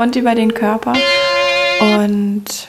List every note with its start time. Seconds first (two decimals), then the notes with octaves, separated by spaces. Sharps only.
0.18 A#4
0.95 F4 C#5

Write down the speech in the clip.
Und über den Körper. Und